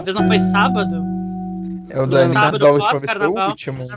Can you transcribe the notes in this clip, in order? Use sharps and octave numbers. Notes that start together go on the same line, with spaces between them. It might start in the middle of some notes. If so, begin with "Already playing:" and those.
G#1 F#3 E4 F#5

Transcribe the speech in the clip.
vez não foi sábado? É o da Anitta sábado da última vez foi o último.